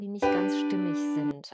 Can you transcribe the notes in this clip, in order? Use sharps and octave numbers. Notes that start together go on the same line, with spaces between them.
D4 G4 B4